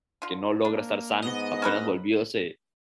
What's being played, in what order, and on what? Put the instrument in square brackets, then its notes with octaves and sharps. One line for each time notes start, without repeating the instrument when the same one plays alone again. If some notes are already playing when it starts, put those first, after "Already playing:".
[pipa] D3 F4
[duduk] A#3 [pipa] D4
[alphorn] G#2 [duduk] B3 [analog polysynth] D#5
[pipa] C#4 A#4 B4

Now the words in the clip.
que no logra estar sano, apenas volvió, se,